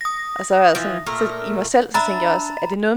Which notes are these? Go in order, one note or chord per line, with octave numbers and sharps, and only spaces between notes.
D#6 A#6
E3 F3
A#2 A3 A#4
D4 E5 A#5 B5 A6